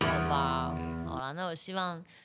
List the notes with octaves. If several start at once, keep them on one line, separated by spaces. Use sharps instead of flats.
E2